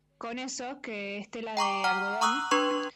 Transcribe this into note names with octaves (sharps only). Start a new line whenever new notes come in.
G5 A#5 C#6 D6
F#5 A#5 F6
A#5 C#6 D#6 E6 F#6
D4 B4 C6 C#6
D4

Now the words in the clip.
con eso, que es tela de algodón,